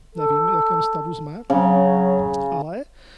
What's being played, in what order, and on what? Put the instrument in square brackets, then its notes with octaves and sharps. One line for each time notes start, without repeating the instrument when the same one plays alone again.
[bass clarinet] A4
[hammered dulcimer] C#3 [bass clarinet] F#3